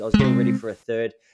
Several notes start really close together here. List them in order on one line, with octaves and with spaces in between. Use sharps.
G#3 C3 C4